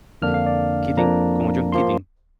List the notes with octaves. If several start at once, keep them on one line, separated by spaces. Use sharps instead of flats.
F2 D3 A#3 D4 F6
F5
D5
F2 F3 A#3 D4 A#5
F3 A#3 C6